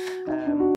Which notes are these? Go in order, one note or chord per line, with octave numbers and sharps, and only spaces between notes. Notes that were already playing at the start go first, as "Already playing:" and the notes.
Already playing: F#4
D#4
D4
F#4